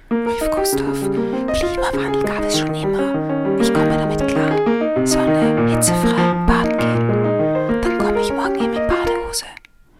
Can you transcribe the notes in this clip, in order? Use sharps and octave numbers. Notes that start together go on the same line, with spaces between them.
A#3
A#4
D#4
G4
C#3
C#3
G3
A#3
C4
D#5
F4
C5
C#3
G#4
G#3
D#4
D#3
D#3
G3
C#4
D#3
C#4
G3
A#3
D#3
D#3
G#3
C#4
D#3
G#4
A#3
D#4
C3
D#4
D#3
A#3
A#2
D#4
F3
A#3
F3
F3
A#3
D#4
A#2
A#2
G#3
D#4
D#3
C5
A#3
F4
G#3
A#4
C#4
G4
A#3
D#5
F4
A#4